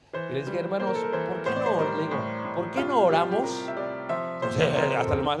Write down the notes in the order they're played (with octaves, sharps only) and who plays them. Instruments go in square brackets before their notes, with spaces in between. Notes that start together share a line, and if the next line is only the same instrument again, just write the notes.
[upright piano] E3 C5
G3
A#3 C5
A#4
A4
A#4
E3 C5
A2 C5
D5
C5
G3 A#4
A2
A2
C3 F4
G3 G4
F4
G4
C3 A#4
E5
C3 D5
F3 E5
A#2 C5
C4 A#4
A4
C4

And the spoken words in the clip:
Y les dije, hermanos, ¿por qué no ora-?" Le digo, ¿por qué no oramos? Entonces, hasta el